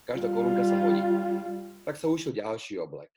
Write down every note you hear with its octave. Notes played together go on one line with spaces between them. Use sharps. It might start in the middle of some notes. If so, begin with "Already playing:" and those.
G3 F4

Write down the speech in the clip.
Každá korunka sa hodí. Tak sa ušiel ďalší oblek.